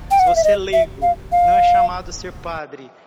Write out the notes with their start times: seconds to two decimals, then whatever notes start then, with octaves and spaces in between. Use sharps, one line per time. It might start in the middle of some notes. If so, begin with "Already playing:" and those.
0.11 G5
0.20 F#5
0.27 F5
0.36 E5
0.44 D#5
0.73 E5
1.02 F5
1.32 F5